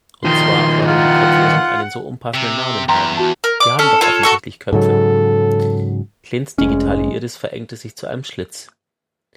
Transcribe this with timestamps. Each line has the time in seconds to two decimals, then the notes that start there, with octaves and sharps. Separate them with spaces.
0.25 D#3 F3 C6
0.87 F4 F#5
2.34 C3
2.89 E2 G5 A#5 C6
3.17 F#4 A5
3.44 A#4
3.60 D5 D6
3.79 C#4 A4
4.01 F4 A4 C#5
4.23 F#4 A4 C#6
4.72 G#2 C#3 F#3 A4
6.58 F1 G#3 C#4